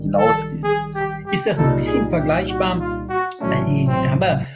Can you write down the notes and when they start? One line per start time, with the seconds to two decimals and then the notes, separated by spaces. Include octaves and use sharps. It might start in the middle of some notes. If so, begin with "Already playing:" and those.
Already playing: A#1 G#2 D#3 G3
0.18 A4
0.64 G#4
0.95 G4
1.26 G4
1.56 C2 A#2 G3 A#3 D#4 A4
1.87 G#4
2.18 G4
2.49 F#4
2.79 F4
3.10 F#4
3.41 A1 A2 F#3 A3 C#4 D4
3.87 C4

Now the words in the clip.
hinausgehen. Ist das ein bisschen vergleichbar Jetzt haben wir